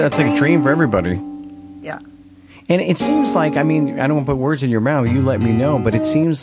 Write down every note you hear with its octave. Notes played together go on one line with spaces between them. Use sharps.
F#2 C4 D4
A#3 C#4 G#4
G2
B2
D#4